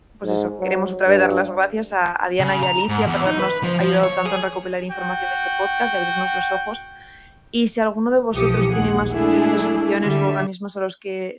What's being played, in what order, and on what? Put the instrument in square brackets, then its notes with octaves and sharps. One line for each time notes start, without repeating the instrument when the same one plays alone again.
[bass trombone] G#2
F#3
G2
[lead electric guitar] C#3
A#5
G#2
E2
D#4
B4
F3
F3
C#5
G#4
[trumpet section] F#4 G5
[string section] B1 E3 F3 G4 D#6 C#7
A#1 D#2 G#4 F#5
G#3 A3 D4 E4 G#4 A4
D3 G3 E5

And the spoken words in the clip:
pues eso, queremos otra vez dar las gracias a, Diana y Alicia por habernos ayudado tanto en recopilar información de este podcast y abrirnos los ojos. Y si alguno de vosotros tiene más opciones de asociaciones u organismos a los que